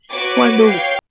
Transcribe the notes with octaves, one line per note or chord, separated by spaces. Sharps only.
F#4 B4 C#5 D6
C#5 F5 G5 C7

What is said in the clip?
cuando